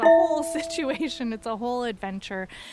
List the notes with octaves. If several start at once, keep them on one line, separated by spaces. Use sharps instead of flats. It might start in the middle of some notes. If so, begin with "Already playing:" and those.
E4 E5